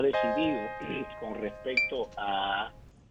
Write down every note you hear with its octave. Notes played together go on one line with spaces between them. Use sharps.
C5 D#5 G#5
D7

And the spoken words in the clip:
decidido con respecto a